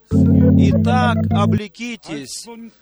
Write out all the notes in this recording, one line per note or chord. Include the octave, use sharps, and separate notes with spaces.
F#2 D3 F#3 A3 C4 A4
A#4
B4
G2 E3 A3 C#5
D5
D#5
E5
G#2 E3 A3 F5